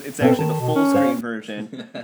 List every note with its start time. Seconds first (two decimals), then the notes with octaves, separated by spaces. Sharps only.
0.21 B2 C4 A4
0.39 D#3 A5
0.60 B2
0.76 C#4
0.94 C5 C#5 F5